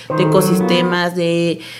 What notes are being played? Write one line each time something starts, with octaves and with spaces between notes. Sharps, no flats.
D#3 C5
A4
F#3 A#4
B3 F4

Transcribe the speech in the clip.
de ecosistemas, de,